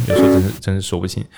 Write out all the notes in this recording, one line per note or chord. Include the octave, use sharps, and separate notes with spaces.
C#4 F#4 A4 D5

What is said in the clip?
有时候真是真是说不清。